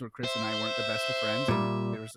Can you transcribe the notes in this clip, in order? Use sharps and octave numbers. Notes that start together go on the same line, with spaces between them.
C5 E5
A#2 G3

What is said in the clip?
where Chris and I weren't the best of friends, and there was